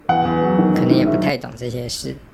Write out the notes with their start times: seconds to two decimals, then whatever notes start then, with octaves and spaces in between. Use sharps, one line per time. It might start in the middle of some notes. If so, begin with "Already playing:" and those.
0.09 E2 F#5
0.25 E2
0.42 F#3
0.58 D#3
0.74 G#2
0.91 G#2
1.06 F#3 E5